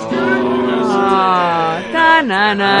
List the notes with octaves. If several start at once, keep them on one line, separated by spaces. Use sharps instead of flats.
B3 F#4 G4